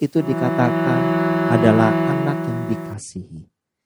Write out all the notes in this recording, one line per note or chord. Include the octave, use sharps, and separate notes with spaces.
E3 F#3